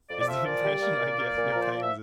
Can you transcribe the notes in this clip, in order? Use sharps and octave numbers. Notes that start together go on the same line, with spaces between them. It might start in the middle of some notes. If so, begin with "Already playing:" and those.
F2 D5
D5
F3 E5
A#2 D5
G3
A#3
A#2
A#3
A#2
F3 A#4
C5
A#2 D5
E5